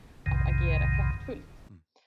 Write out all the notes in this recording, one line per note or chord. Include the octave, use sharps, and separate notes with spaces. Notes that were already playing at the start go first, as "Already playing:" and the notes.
B1 F2 G#2 C3 D#3